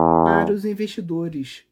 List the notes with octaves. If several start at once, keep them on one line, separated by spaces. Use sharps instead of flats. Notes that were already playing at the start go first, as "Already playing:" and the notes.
Already playing: E2